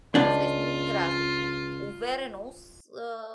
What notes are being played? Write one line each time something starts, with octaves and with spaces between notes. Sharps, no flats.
C#2 D4 F4